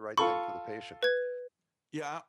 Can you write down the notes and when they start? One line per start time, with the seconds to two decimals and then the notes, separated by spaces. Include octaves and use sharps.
0.18 F4 A4 B5 C#6
1.03 B4 G#6